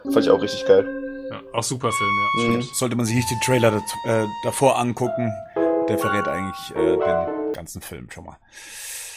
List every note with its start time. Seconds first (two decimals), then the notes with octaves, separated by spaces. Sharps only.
0.05 C#4 G4 C5
1.90 C#6
3.08 A5
3.79 A#5
5.04 E5 F5
5.56 E4 G#4 B4 C5 E5
6.00 G5 C#6 F6 F#6
6.75 E4 F#4 A4 A#4 C#5
7.00 D5 E5 F#5 C6
7.27 D#4 A4